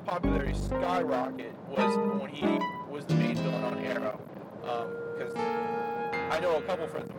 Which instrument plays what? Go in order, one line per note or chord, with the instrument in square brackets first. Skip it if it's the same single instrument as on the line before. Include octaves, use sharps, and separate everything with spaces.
[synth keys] G1 G3 C#4 C#6
G1
C4 A#4
G3 G#3 A#4 A5 B5 D#6
F#3 G#3 D4 E4
B5
[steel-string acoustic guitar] E3 G3 A#3 D4 F4
G#3 C4 E4
[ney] A#4
[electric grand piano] A#3 A4 [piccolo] G#5
[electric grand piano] F2 C7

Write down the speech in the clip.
popularity skyrocket was when he was the main villain on Arrow. Because I know a couple friends of